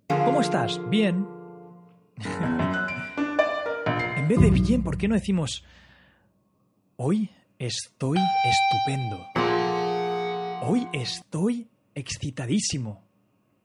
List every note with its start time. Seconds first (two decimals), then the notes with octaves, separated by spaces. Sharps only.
0.10 D3 F3 A#3 F4 G#4
2.25 F#1
2.43 E2
2.59 F#2
2.74 F#6
2.88 D7
3.17 D4
3.39 D5
3.66 A#4
3.86 A#1
3.99 C7
4.37 B1 F2 G#2 D#3 F#3
8.17 G5
9.36 A#2 F3 A#3 F4 G#4 F#5 C6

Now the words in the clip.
¿Cómo estás? Bien. en vez de bien, ¿por qué no decimos hoy estoy estupendo? Hoy estoy excitadísimo.